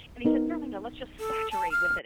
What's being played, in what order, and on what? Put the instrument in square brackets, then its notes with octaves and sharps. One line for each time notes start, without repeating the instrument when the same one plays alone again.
[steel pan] B3 D#4 A#4
[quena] A4
A5
F6